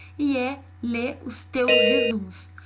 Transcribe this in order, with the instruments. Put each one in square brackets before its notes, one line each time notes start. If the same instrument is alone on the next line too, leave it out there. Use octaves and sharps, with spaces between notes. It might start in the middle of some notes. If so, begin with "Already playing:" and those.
[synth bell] A#4 B4 D#5 [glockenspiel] D#7 F7